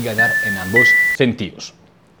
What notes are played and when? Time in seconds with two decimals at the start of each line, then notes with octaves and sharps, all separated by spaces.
0.18 A6
0.76 B6